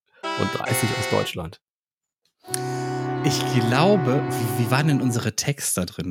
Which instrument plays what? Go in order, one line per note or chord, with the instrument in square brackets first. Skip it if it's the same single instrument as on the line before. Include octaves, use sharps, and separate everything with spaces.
[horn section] G3 E4
C3 F3 F#4
[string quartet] C3 D4 E4 F#4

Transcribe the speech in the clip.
und 30 aus Deutschland. Ich glaube, wie, wie waren denn unsere Texte da drin?